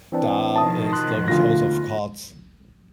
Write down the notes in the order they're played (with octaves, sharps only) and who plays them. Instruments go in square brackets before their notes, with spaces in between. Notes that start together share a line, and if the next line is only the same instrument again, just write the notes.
[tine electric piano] E3 C4 D4
[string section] B2 D#3 F3 [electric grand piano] A5 D#6
[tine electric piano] C6 F#6
[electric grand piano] D2 F4 A#6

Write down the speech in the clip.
da äh, ist, glaube ich, House of Cards